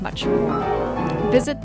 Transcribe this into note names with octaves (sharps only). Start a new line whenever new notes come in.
C#3 F3 G3 G#3 A#3
G#4 D#6 E6
F#4 G#4 A#4 D5 F#5 G5
B3 C5 C#6
D2 E3 B4 G#5 A5 C#6
G#4 D5